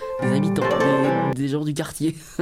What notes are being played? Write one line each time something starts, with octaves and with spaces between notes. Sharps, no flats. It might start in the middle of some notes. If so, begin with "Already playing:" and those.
Already playing: A4 C5
A#2 G3
C3 F3 A3 C5
D5
A4 C5
C3 E3 G3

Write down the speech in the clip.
des habitants, des, des gens du quartier.